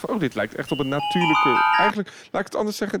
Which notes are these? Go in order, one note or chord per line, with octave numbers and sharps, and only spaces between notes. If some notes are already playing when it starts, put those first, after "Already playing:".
F7 F#7
G#5 F#7
A5 B5 D7 D#7 F7 G7
C6 D#6 F#6 C#7
A5 B5 F6 G6
A#5 G#6 A#6 F7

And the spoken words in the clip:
van... oh, dit lijkt echt op een natuurlijke... Eigenlijk, laat ik het anders zeggen...